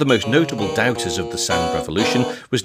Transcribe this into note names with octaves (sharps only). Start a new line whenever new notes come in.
D5
C#3
G2 D#3
A#2
B3 C#4 E4 F#4
D#3 A3 B3 D4 D#4